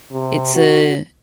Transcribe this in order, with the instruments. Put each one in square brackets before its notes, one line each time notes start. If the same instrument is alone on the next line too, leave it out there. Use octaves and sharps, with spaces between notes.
[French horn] C3
F#4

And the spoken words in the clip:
it's a